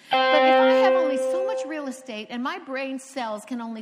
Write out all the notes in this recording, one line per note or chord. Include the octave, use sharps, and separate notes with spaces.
C5 G5